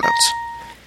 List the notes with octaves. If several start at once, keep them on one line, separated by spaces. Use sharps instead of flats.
A#5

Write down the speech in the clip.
notes.